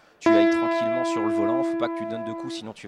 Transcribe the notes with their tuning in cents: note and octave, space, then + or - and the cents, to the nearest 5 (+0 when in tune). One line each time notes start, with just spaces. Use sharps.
E4 +20